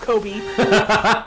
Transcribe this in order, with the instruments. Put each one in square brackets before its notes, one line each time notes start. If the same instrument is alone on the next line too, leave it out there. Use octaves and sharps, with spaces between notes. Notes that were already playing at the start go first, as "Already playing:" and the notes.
[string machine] G4 A#5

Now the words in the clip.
Kobe.